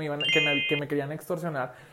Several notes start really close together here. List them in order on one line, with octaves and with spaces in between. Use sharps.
F7 G7 C7 D#7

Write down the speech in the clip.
me, iban, que me, que me querían extorsionar